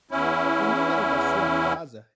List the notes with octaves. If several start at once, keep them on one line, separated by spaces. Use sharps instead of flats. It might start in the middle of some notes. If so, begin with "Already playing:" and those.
E2 C#4 E4